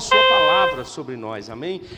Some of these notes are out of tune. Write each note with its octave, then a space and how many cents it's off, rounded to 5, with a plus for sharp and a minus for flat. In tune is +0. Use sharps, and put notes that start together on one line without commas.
C5 -10